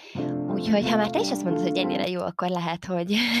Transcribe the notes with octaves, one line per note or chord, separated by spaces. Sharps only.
C3 F3 A3 D4
F3 A3 C4
C3 A3 F4
G3 D4 G4
D3 A3 F4 A4
G3 C4 F4 A4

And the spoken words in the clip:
Úgyhogy ha már te is azt mondod, hogy ennyire jó, akkor lehet, hogy